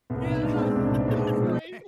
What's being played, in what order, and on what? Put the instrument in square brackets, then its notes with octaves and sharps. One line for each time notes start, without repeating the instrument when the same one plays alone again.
[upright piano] C2 [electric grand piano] B3
[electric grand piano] D#4
[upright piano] B2 G#3 [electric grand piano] D4
[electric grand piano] C4
[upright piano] C2 [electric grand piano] D4
[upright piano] B2 G#3
F3